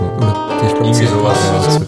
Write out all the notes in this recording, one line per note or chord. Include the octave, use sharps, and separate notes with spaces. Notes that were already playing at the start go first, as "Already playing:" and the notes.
Already playing: A#2 A3 C4 G4
D#4
D#4
A2 F#3 C4 D4
D#4
F#4 G4
D#3 G3 A4